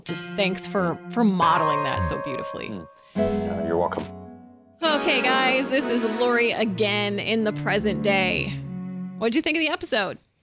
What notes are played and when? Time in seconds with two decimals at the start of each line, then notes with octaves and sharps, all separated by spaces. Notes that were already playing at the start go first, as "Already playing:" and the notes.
0.09 F3
1.42 C5 C#5 D#5 A#5
3.15 F#2 G#3 A3 B3 E4 E5
4.84 F#3 G#3 A#3 B3 C#4 D#4
5.79 A3 B3 D#4 E4 F#4
6.66 A#2
7.38 D3
7.77 D2
8.34 C#3
8.66 F#3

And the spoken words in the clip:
Just thanks for for modeling that mm. so beautifully. Mm. Uh, you're welcome. Okay, guys, this is Laurie again in the present day. What'd you think of the episode?